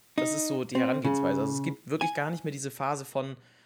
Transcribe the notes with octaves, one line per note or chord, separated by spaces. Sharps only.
D#4
C4
C#3
G#5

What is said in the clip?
Das ist so die Herangehensweise. Also es gibt wirklich gar nicht mehr diese Phase von,